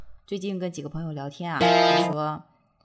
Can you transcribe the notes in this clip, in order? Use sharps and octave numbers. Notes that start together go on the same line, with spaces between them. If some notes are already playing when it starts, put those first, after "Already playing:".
F3 E4 A#4 D#5 F5 G#5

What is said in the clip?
最近跟几个朋友聊天啊，就说